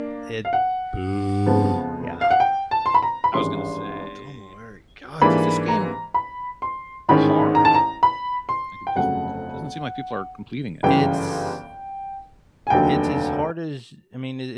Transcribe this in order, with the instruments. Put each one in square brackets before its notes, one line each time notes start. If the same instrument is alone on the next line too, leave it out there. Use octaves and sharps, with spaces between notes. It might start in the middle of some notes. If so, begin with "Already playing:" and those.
Already playing: [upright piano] A#3 D4
F5
F#5
F2 C#3 F3 G#3 B3
F5
F#5
G5
A5
C6
B5
A#5
B5
G#1 G2 E3 G#3 C#4 C6
G#2 E3 G3 A#3 D4 B5
A#5
B5
C6
A1 G#2 D#3 G#3 C#4 B5
A#5
A5
A#5
B5
C6
G5
G1 F2 C#3 F#3 A3 F#5
G1 F#2 C#3 E3 G3 G5
G#5
F1 D#2 D3 F#3 G5